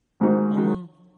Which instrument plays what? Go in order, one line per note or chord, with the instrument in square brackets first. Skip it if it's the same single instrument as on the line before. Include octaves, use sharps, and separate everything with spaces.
[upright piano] D#2 D#3 G#3 D#4 F#4 [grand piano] G#2
[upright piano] D#3 G#3 D#4 F#4